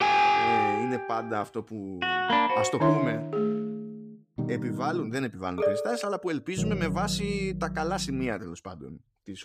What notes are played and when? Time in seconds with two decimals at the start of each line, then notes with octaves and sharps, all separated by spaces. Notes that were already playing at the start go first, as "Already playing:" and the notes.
0.01 G4 G5 G#5
2.02 F#4
2.30 A#3 D4 B5
2.49 F#4 C5
2.80 D#3 D4 E4 C#5 E5 C6
3.33 A3 G#4
4.38 B2 D#3 G3
5.58 G#4 A4 D5
6.57 A#1 D#3 F#3